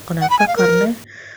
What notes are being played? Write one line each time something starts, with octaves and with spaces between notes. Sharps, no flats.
F#5
B5
G#5
F5
A#4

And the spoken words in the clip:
Kenapa? Karena